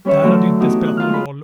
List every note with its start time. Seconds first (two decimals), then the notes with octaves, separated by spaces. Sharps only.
0.05 G3 C#4 B4 C#5 E5
0.22 D3 F#3 A3
0.60 E3 B3 D#4 E4 F#4 G4
0.85 F#6
0.97 F4 F6
1.10 G#3 B5